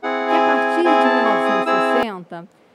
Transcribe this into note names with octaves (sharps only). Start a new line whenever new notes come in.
C4 E4 G#4 F#5
G#5
G#5
C4 E4 G#4 G#5
A5
C#6
D#6
C4 E4 G#4 E6